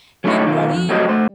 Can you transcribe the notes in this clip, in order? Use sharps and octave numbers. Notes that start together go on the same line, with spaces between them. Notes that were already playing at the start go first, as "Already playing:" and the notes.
F#3 A3 C#4 D#4 E4 C#5
B1 D#3 F4
F2
F#3 G3 A3 C4 C#5 D#5
A3 C5